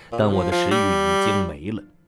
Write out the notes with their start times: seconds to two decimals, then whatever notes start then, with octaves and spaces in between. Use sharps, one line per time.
0.12 A#2
0.20 C3
0.33 F3
0.52 F3
0.71 G3